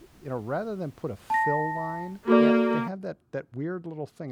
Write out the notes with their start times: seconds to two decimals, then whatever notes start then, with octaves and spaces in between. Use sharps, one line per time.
1.30 A5 A#6
2.28 A#3 F#4 A4 D5